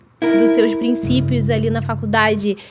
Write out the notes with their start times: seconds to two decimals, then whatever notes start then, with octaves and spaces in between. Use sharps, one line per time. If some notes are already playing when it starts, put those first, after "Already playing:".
0.22 E4 A#4
1.03 G2 C#3 G#3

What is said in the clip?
dos seus princípios ali na faculdade.